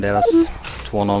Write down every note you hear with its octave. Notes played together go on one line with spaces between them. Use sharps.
F#5
F5
A#4
E4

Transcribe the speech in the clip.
deras 2-0